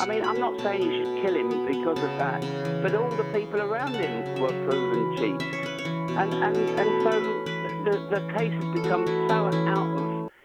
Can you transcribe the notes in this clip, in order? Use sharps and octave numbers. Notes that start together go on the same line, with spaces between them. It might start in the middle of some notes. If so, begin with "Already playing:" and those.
Already playing: B2 F#5
A3
B5
C#4
B2 A5
B3
B2
B3
B3
B3
C#3 A5
E3
C#3
E3
E3
C#3
C#3
C#3
C#3
A5
F#5
F#3 E5
C#3
E5
F#3
C#4 B4
E3
C#4
C#4 E5
C#5
C#4 B4
C#5
E3
B2
C#4
B2
A4
A3 B4
C#4
B4
C#4
E3 B4
E3
C#4
E3
E3
C#4
A4
A3 F#4
E3 E4
E3 C#4
E3 E4
C#4
A3